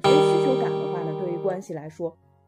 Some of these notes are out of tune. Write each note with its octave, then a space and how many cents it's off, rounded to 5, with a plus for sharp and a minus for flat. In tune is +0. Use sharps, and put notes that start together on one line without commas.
D#3 +0 G3 +0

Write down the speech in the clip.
所以需求感的话呢，对于关系来说，